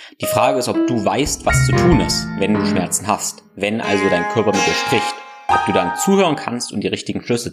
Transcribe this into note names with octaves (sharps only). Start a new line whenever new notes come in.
D#5
E4
B3
D2 C3 F6 A#6 C#7
E2 A#2 G3 F4
E3 A3 A5
G2 G#3
G#3
A#3 C4 C#4
G5 G#5 A#5 D#6 G6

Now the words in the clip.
Die Frage ist, ob du weißt, was zu tun ist, wenn du Schmerzen hast, wenn also dein Körper mit dir spricht, ob du dann zuhören kannst und die richtigen Schlüsse